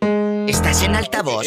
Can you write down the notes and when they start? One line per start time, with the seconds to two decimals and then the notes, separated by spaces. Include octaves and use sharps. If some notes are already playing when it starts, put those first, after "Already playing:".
0.02 G#3
0.53 E1